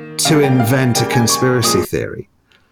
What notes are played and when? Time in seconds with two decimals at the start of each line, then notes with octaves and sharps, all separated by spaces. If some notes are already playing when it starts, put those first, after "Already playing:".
Already playing: D#3 A#3
0.25 C#3 G3 A#3 F5
0.43 G5
0.60 F5
0.95 C#3 G3 A#3 G5
1.12 G#5
1.29 C#6
1.63 A#2 F3 G#3 D#6